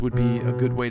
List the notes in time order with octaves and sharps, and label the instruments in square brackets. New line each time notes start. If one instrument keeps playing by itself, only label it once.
[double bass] B2
B2